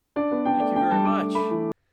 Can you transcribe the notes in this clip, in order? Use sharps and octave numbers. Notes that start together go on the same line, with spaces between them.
D4 D5
B3
D4 G5
A3 D5
D4 G5
G3 A5
D4 D6
A3
A3 B5
E3